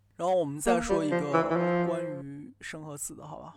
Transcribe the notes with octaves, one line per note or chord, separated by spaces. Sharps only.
A#3
G3
F3
E3
E3
F3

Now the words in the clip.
然后我们再说一个关于生和死的，好吧？